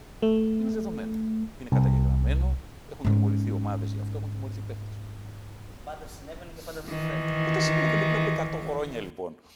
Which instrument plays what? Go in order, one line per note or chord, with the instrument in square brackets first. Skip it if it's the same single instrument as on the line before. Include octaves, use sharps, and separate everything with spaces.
[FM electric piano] A3
C2
[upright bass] G#2 C#4
[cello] D#3 E3